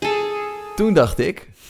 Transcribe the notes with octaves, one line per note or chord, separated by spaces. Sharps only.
G#4 A4